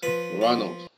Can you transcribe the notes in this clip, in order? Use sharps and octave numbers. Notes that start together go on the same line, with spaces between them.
F3 B4
F3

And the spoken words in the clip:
Ronald